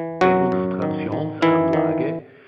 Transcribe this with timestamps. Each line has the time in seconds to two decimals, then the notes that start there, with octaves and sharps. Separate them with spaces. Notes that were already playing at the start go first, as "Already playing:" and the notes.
Already playing: E3
0.21 F#2 F#3 F#4
0.52 F#2
0.82 D#3
1.12 D#3
1.42 D#3 E3 E4
1.73 D#3